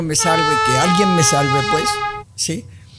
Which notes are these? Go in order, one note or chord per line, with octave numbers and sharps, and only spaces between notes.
A4
G#4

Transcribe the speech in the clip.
me salve, que alguien me salve, pues, ¿sí?